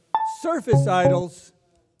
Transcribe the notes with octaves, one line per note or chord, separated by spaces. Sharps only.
A5
C#3
C#3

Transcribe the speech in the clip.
surface idols